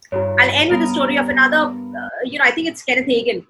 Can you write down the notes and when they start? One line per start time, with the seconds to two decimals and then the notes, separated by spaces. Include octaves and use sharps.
0.12 G2 E4 F#4 C#5
0.71 G2 B3 A#4 D#6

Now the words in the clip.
I'll end with the story of another, uh, you know, I think it's Kenneth Hagin,